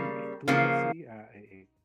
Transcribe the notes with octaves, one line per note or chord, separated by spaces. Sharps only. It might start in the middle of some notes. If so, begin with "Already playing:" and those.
Already playing: C#3 G3 A#3
C#3 F3 A#3